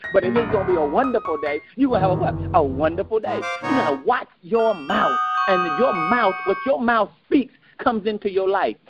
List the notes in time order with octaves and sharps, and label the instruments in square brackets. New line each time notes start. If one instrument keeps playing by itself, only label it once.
[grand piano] A#6
A#2
A#1
D1
B1
D#6
C#6
C7
[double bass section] E2 A2 D#3 E3
F#1 E2
E2
[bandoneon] A2 G#3
C5 F5 D6
A#2 D3 B3 D#4 C#5
[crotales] D6 F6
[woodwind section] F#5 D#6 [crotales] G6 F#7
[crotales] C#6 G6
C#7